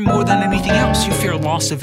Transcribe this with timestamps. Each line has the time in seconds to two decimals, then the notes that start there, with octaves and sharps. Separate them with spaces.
0.06 A#2 E3 F3 A#4 F5 B5
0.30 G#3 C#4
0.53 E1 F2 F#3
0.69 C#2 F#2 A2 A3 D4 G4 D#5
1.11 G#2 C#3 G#4 C#5